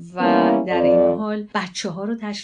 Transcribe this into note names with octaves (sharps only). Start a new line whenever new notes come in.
E3 G3 A#3 B3 C#4 E4
F2 D5